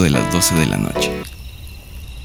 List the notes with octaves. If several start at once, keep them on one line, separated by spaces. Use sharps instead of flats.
E3 D4 E4 A4 D5
D3 F#3 A3 F#4 B4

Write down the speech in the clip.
de las 12 de la noche.